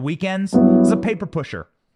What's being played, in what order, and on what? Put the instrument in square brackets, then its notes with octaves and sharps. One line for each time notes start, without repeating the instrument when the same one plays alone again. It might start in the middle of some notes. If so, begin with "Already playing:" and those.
[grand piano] G2 F#3 B3 E4